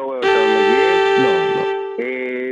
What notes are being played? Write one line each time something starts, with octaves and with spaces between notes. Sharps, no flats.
G4 A4